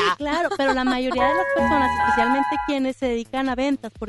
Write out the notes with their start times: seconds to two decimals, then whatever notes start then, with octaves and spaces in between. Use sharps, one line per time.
1.18 C#5 B5 C#6 A#6
1.58 D#2 G#5 B5
2.00 F6 G6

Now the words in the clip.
Sí, claro, pero la mayoría de las personas, especialmente quienes se dedican a ventas, por